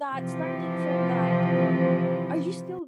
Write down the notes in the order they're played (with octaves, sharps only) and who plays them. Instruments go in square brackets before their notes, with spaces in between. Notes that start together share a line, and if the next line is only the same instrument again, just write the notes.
[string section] C3 E3 F3